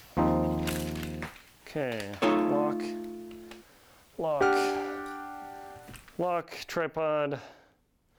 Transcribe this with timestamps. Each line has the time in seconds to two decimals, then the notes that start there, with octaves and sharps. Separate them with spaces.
0.17 D#2 F3 C4 D#4
2.22 A3 D#4 F4 A4 C#5
4.41 D4 G4 F#5 F6